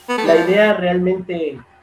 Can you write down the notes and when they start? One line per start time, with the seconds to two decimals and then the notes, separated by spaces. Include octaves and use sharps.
0.09 B3
0.18 A3
0.26 G3
0.34 F3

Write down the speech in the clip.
la idea realmente